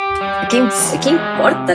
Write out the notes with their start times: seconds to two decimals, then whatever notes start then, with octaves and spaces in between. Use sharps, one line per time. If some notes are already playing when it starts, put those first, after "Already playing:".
Already playing: G4
0.21 G3
0.50 G3
0.78 E2
1.07 G#3
1.35 C3